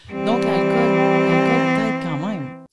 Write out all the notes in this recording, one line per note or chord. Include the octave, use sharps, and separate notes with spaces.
E3 G3 C4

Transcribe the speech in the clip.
Donc, l'alcool, l'alcool t'aide quand même.